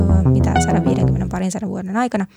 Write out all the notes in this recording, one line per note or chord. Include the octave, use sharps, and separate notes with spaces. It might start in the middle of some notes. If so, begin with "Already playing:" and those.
Already playing: F2
E2
C3
E2
E2 F#5
E2
C3
C2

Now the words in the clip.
mitä 150 parin sadan vuoden aikana.